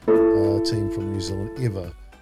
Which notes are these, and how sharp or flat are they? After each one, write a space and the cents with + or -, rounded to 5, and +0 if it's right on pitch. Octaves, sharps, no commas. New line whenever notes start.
E4 +35 A4 +0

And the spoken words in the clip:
uh, team from New Zealand ever,